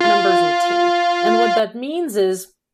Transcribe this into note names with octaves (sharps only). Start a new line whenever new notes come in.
F4